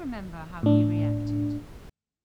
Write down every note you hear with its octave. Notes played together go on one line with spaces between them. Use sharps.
A2 D4